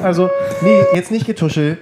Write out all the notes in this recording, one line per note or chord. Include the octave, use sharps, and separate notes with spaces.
C#5
C#5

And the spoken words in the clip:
Also, nee, jetzt nicht getuschelt.